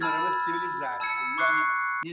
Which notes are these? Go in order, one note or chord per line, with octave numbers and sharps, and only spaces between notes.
A5 B5 E6 F6 G#6 A6
A5 E6 G#6 C#7
C#6 D6 F#6 C7